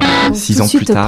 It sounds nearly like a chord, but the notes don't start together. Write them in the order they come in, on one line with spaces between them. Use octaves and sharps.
C#4 F#5 E4 B4